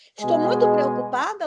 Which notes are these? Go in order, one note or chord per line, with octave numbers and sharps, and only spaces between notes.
B2 G#3 G#4
G#4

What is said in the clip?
Estou muito preocupada,